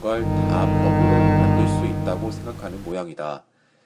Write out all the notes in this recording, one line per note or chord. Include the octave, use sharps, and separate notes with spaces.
G1 D#3